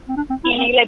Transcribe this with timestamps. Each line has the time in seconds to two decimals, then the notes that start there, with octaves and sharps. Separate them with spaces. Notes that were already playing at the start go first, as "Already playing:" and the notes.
0.09 C4
0.17 D4
0.30 C4
0.44 E4
0.58 C4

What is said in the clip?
y le